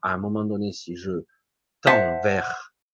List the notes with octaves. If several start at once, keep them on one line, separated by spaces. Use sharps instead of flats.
C5 E5 F#5 A5